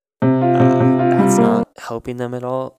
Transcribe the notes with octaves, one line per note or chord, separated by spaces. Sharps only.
C3
F4
C3
C3
F4
G3
A#3